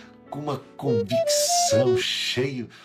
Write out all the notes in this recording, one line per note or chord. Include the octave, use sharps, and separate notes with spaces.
A#4
E5
D5
F5
C#5
F#4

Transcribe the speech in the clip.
com uma convicção, cheio